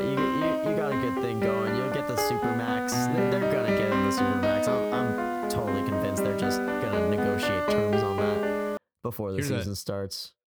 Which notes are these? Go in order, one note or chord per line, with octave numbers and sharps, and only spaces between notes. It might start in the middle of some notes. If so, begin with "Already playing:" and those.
Already playing: G3
C4
D#4
G#3
C4
G4
G3
D4
D4
G#4
B3
B3
B2
G3
D#4
G3
C4
B3
D#4
G#3
B3
F4
G#3
C4
D#4
G3
B3
D4
G#3
B3
D4
G#3
G4
G#3
D4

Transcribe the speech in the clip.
You you you got a good thing going. You'll get the super max. They- They're gonna give him the super max. I'm I'm totally convinced they're just gonna negotiate terms on that before the Here's a- season starts.